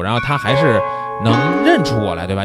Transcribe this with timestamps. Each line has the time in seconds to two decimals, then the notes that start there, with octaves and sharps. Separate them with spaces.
0.17 C#6 F#6 D7
0.48 A4 C#5 G#5 C6 C#6
1.29 C#4 D4 G#4 C#5 F#5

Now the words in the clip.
然后他还是。能认出我来，对吧？